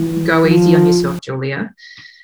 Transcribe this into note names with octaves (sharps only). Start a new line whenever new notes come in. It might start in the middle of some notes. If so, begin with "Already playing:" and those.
Already playing: E3
F3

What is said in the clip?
go easy on yourself, Julia.